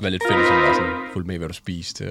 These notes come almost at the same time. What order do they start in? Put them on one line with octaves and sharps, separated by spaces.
A#4 F4 D#4 B4 C4